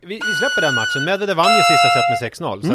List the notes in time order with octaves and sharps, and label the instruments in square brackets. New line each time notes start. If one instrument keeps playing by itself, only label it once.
[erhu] F#6
[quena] F5 [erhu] E6